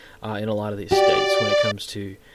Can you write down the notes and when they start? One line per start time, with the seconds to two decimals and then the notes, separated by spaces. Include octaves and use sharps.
0.91 F#4 G4 D5